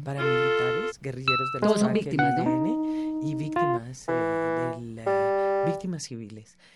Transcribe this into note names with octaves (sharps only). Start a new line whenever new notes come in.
F4 A4
E6
G#3
F#5
D#4
F4
E3
G3